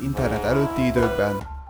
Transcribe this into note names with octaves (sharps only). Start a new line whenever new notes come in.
G#2
E4
B4